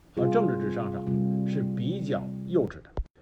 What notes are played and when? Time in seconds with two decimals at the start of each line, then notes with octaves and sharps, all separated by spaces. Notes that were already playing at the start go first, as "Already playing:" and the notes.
0.17 C3 G3 C4 F4 G#4
1.07 C3 G3 C4 F4